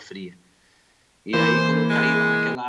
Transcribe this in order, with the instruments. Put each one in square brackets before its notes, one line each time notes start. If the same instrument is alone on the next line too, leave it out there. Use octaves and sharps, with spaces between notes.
[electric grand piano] E3 A#3 E4 [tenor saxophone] C5
[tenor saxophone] G#3